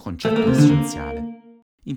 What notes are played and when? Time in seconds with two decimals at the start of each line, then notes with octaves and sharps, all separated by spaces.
0.25 A3
0.36 A#3
0.47 C3
0.58 D3
0.69 A#3